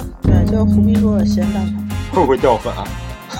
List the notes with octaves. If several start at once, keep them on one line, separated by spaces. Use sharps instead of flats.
F#2 G#3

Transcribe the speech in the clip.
对，就是胡逼说说闲蛋疼。会不会掉粉啊？